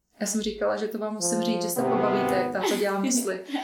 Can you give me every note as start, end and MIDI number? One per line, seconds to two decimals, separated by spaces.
1.21 1.71 53
1.77 2.56 32
1.77 2.43 48
1.77 2.53 59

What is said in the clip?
Já jsem říkala, že to vám musím říct, že se pobavíte, jak táto dělá mysli.